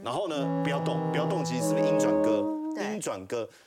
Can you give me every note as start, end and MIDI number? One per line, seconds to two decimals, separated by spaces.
0.35 2.43 52
0.35 0.64 61
0.76 1.38 48
0.76 1.38 51
1.60 2.56 56
1.60 2.80 63
1.60 2.56 73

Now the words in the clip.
然后呢，不要动，不要动，其实是不是鹰转鸽？鹰转鸽。